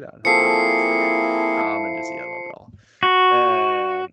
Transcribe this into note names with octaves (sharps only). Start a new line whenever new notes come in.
F3 A#3 C4 E4 G#4 A4 C7 C#7
F#4